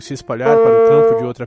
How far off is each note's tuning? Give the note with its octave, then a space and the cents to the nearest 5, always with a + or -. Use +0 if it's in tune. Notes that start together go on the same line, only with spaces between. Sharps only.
A#3 -45